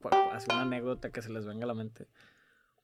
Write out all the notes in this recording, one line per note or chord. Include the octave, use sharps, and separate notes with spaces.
G4
F4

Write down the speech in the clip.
hace una anécdota que se les venga a la mente.